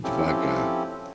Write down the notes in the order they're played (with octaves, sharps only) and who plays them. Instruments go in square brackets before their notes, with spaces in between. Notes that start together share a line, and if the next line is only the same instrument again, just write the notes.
[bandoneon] F3 C4 C#4 E4 G4 A4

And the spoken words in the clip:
devagar